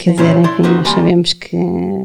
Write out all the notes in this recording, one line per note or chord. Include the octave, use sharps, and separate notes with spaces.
A#2 C#3 C#4 E4 C5 C#5
E4 D5 C6
A#3 C4 D#4 F#4 B4
D#3 G3 A#3 G#5 B5 C6